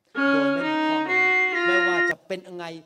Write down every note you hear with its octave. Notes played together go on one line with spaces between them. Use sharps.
C#4 F6
D#4
F#4 C7
F4 A#6